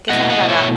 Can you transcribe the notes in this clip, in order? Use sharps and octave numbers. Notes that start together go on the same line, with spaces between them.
B2 A3 E4 D#5 F#5
D#5 F#5
C#5 E5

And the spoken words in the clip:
que generará